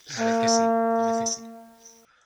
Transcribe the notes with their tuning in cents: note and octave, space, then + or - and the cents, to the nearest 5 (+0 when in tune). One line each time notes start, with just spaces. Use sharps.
A#3 -35